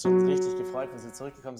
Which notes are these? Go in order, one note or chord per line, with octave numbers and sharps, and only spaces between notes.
F#3